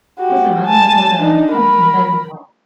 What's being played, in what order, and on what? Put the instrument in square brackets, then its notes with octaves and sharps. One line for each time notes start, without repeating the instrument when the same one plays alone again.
[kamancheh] F#4 G4
G#5 A5
D4 D#4
A#4 B5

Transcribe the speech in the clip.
为什么那么多的痛苦在里头？